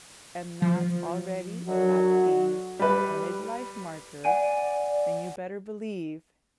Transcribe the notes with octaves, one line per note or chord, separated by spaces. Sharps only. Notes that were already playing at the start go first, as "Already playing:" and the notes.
F3
F#2 D3 F#3 F#4
G3 B4
D5 F#5 G#5 D#7